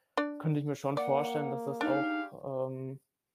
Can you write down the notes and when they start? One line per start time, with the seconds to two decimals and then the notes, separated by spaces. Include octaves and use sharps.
0.17 D4 D5
0.97 A#3 D5 F#5
1.81 D4 D#4 G4 G#4 F5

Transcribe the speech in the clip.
könnte ich mir schon vorstellen, dass das auch ähm,